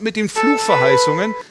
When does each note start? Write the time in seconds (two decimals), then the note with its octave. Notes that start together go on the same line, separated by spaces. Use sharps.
0.36 A4
0.69 B4